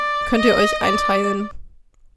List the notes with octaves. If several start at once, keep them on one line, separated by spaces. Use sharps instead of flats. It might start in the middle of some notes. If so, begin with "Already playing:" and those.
Already playing: D5
D#5
D5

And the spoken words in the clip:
könnt ihr euch einteilen